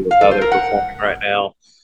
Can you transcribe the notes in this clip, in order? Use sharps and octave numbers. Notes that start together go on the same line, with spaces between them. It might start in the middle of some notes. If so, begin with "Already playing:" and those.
F5
A4
C5
A#4
F#5